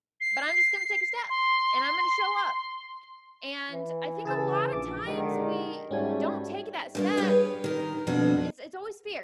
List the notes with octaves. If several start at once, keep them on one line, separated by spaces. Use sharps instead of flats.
C7
C6
E3
C#3 G#4 A5 E6
A#1 D6
D3 D#3 G#3 G4
G#2 G3 A3 C#4 F#4 G#5
G2 A#3 D5
G4 G#4 B4 C#5 F5
D#3 A#4
F2 B2 D4 F#4 A4